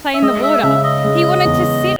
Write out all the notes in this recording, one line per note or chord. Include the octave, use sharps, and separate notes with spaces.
E5
G#3 D#5
E5
C#3 E5
D#5
G#3
E2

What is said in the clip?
play in the water. He wanted to sit